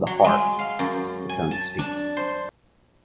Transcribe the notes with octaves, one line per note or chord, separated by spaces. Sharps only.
F#3
G#3
F5
F#2
G#5
A5
D4
C5